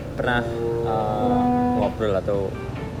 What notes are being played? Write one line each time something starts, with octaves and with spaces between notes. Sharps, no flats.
A#2
B3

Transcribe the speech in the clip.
pernah eh, ngobrol atau